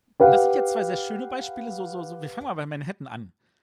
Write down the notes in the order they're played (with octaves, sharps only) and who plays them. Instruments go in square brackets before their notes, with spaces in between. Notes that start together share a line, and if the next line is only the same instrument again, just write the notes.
[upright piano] G4 B4 F5 F#5